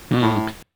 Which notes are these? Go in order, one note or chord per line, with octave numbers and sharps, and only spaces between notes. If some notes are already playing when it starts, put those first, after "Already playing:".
A2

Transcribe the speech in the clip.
Hmm.